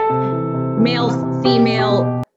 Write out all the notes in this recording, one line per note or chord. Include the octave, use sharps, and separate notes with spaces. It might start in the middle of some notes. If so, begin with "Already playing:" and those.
Already playing: A4 A5
C3
E3
C3
E3
C3
C3
B2 G4 G5
B2
G4 G5
B2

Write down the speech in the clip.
male, female,